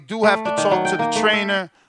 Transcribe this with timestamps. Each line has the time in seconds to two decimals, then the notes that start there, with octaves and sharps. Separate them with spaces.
0.23 A3
0.45 D4
0.58 D#3
0.71 F#3
0.85 G5
0.99 A#3
1.16 A3
1.33 E5